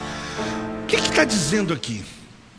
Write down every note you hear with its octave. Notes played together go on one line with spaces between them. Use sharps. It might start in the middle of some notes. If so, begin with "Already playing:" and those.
Already playing: D2 D3 F3
A#1 A2 F3 A3 D#4
A#1 A2 F3 A3 D#4
D#3 G3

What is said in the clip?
O que está dizendo aqui?